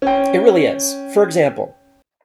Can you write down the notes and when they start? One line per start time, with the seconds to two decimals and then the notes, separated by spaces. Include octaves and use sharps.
0.02 C#4 G5